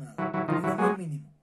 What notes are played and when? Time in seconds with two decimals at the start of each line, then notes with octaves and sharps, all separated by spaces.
0.18 E3 F#3
0.34 E3 F#3
0.48 D#3 F3
0.64 E3 F#3
0.78 F#3 G#3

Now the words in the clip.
nada, ni lo más mínimo.